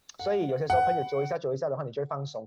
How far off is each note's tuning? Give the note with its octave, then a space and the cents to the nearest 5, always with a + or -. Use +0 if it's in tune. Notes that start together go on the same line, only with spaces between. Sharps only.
F#5 -20
F#5 +10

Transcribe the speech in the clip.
所以有些时候朋友揪一下揪一下的话，你就会放松。